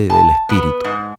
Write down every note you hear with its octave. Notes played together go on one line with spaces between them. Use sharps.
A5
B3
G#2